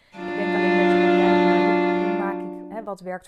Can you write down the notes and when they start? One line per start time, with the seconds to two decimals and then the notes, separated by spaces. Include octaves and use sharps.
0.17 F#3 D4 F4